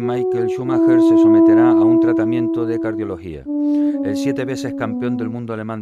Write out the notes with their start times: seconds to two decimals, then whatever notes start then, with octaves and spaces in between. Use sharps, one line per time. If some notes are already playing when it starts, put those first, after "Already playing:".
Already playing: F#4
0.67 E4
3.47 D4
3.93 C#4
4.41 C#4
4.87 B3